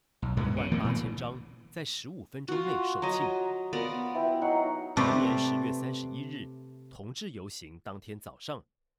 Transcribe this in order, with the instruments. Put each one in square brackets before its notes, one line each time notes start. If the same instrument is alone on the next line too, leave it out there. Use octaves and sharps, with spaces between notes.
[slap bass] B1
C#2 G2 G#3 B3
C#3
E3 A3 A#3
D2 A#2
[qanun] F4 F#4
[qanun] F#3 D#5 [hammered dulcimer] A#5
[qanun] B3 A#4 D5 [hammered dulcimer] F4
[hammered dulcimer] E3 E5 G5
F#3 D#4 F#5
[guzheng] C3 A3 B4 D5